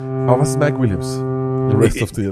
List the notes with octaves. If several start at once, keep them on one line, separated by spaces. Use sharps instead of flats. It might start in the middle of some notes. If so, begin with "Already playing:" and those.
Already playing: C3
C3